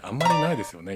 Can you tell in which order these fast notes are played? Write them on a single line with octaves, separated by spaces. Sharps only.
E5 A#5 D5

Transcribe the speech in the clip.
あんまりないですよね。